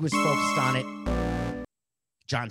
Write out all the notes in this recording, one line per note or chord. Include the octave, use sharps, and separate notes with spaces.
G#3 D4 C6 C#6 E6
A#1 B3 D5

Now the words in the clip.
was focused on it. John